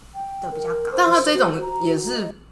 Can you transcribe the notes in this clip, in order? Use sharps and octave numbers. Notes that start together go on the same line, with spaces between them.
G5
A#4
C5
F#4
A#5
F#4
D#5